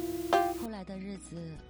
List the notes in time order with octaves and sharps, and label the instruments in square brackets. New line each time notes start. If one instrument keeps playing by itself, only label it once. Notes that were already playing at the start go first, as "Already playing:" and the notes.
Already playing: [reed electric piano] E4 F4
[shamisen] F4 G4